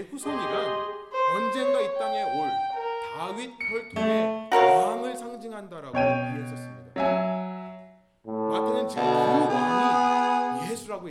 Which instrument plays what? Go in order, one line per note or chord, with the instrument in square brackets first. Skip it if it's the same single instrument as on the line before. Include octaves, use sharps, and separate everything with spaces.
[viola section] G4 G#4 D#5 C6
[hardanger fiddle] C5
C#5
G5
A#4
[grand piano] C#7
A3
[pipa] F#4 A#4 C#5 F5
[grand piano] B2 C#5 G5 D#7
F#3 E5 G#5
[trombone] A2
[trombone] B2 [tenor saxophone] D3
[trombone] B3 [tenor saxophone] G#4